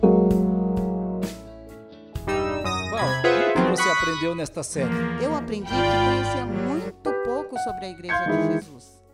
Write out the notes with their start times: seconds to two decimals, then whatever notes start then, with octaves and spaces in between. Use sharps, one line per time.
0.03 F#3 G#3 A#3
2.27 G2 G3 D#4 E6
2.64 F#2 D#6 A#6
2.97 C3 B5 G#6
3.24 F4 G#4 B4 C5 E5 F#5
3.55 D#3 F3 F#3 B3 C4
3.78 B5 C#6 D#6 F#6 B6
4.73 E2 F3 A#3
5.67 G#1 F4 D5 G5 B5
6.48 F#3 G3
7.06 G4 B4
7.56 F#5
8.09 F5 C6 G6 G#6 C#7
8.26 D#3 E3 G#3 E4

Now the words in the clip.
Val, e o que você aprendeu nesta série? Eu aprendi que conhecia muito pouco sobre a Igreja de Jesus